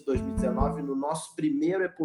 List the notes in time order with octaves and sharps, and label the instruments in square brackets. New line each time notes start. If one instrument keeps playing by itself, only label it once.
[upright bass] F#2 [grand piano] A3
[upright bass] F#3 [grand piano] A3
[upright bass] E3 [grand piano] A4